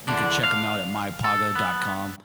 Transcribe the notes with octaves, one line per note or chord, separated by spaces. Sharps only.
E2 D3 D4
F5
A4
B3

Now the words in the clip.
You can check him out at mypaga.com.